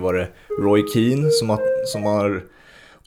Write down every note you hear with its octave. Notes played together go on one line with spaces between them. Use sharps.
G#4
A#4
C5
D#5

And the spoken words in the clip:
var det Roy Keane som har, som har